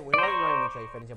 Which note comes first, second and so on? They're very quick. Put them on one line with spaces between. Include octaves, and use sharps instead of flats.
D5 C5 A#5 C#6